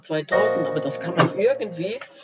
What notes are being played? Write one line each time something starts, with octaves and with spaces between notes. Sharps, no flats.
A#2 F3 F#4 D#5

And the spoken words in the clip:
2000, aber das kann man irgendwie